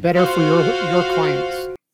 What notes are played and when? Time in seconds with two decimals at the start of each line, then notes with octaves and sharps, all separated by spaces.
0.13 F4 F#4 C5 F5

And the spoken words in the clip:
better for your your clients.